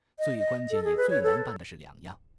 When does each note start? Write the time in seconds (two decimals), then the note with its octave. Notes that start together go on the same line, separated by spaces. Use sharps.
0.19 D#5
0.38 D#5
0.71 A4
0.84 G#4
0.97 B4
1.10 C#5
1.23 A4